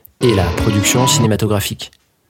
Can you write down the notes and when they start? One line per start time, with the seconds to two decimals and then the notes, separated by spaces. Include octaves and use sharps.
0.22 A#4 C5
0.36 A#2 A4
0.57 C#4
0.82 B3 D#4
0.95 F2 B5
1.09 D2 A2